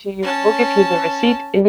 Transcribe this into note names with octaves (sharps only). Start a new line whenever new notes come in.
C#4 A5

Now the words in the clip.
to you will give you the receipt and